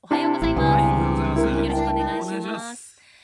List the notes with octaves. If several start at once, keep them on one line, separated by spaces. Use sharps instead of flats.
C3 D4 E4 A5 C6 D6
A1 E4
C#2 G2 B2 G#4
E4 A#4
E5 G5 A5